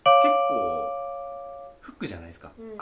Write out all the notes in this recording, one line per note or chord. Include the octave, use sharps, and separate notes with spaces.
C#5 F5 D6 D7 F#7